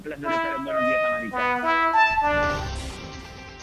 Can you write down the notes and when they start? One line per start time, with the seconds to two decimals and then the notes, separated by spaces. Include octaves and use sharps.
0.24 E4
0.68 D#5
1.32 B3
1.62 E4
1.93 A5
2.22 D4